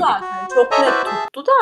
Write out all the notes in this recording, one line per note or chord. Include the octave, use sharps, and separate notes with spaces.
F#4
C5
A4 C#5 D#5 E5 G#5 A#5
E4 F#4 B4 C5 D5 E5
G#4 E5 A5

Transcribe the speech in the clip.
zaten. Çok net tuttu da.